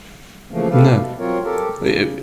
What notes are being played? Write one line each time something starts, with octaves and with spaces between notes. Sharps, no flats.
C#3 E3 F3 A3 A#3
A3 G4 A4 B4 F5
B2
F#3 C4 F4 A#4 C#5
G4 A4 A#4
C#3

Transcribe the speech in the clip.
Ναι. Ε,